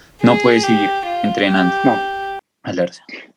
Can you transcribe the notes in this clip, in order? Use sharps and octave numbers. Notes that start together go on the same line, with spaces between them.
G#4
G4
F4
G4